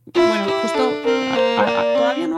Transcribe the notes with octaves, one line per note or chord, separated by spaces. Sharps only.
E4 F4
E4 G4
D4 A4
C4 A#4
A#3 C5
C5
A#3 D5
C4